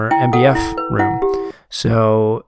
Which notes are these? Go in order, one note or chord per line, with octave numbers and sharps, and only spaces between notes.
E4 G5
A4 F#5
E4
B4
E4 F#5
G4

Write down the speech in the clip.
or MDF room. So